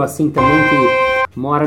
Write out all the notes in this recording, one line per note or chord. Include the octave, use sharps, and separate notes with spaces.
C5 G5 C6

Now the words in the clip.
assim também que mora